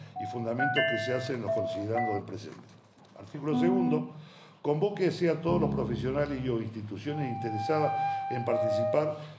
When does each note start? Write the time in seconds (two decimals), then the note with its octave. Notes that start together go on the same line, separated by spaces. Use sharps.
0.16 F#5
0.59 F#5 F#6
0.76 E5 G6 A6 C7 F7 F#7
1.48 E5
1.95 F#5 B6
3.51 B3
5.48 C#2
7.07 G5
8.50 D#5